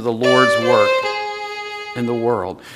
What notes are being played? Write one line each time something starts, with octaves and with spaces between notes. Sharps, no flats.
D5
C5
G#4